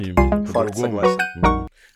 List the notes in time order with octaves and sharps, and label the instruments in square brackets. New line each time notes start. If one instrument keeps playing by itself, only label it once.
[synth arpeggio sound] C2 G3 F4 G#5 C7 D#7
G#3
G#6
F#3 F#4 B4 A#5 C#6
F#5 F#6 G6 D#7
A#1 G3 D#4 A#4 F#5 C#6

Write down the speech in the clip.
Именно. Факт, согласен. Угу.